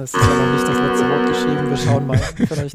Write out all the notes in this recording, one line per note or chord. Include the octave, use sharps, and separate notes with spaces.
F#2 B3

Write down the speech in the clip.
Es ist ja noch nicht das letzte Wort geschrieben. Wir schauen mal. Vielleicht.